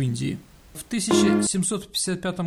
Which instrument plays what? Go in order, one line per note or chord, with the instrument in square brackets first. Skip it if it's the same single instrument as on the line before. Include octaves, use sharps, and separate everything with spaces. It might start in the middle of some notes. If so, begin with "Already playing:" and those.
[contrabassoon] G#2 [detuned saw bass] F4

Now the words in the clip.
Индии– В 1755